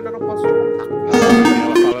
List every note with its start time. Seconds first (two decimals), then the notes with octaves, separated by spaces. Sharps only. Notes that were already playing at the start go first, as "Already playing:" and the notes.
Already playing: A#4
0.21 G#4
0.44 A#4
0.90 G#4
1.14 B3 A#4
1.22 A#3
1.30 B3
1.45 D#4
1.75 F4